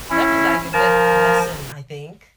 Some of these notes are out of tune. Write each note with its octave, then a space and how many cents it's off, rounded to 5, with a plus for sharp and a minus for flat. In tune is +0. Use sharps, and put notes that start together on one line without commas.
C#4 -20 E4 +0
F3 +0 A#4 +0 A5 -40